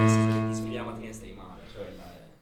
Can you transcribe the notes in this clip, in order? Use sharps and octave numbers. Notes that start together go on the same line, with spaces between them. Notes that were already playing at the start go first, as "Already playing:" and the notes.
Already playing: A2